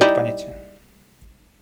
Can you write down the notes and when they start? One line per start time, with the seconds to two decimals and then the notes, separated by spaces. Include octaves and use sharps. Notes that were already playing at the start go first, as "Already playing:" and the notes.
0.01 G3 D#4 E4